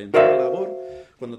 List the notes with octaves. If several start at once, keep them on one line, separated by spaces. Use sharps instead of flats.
F#4 A#4 C5 D5 E5 F5